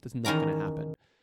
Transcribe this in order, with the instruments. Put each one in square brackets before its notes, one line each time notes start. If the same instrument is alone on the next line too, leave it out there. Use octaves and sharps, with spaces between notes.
[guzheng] E2 D#3 C#4 A#4 A#5